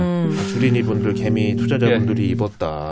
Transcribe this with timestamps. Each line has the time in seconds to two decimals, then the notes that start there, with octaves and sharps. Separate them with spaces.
0.24 G3
0.58 A#2
0.92 G3
1.26 A#2
1.60 A#2
1.94 A#2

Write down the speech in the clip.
음. 주린이 분들, 개미 투자자분들이 입었다.